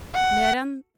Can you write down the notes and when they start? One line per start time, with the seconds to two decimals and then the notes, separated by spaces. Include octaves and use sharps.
0.15 F#5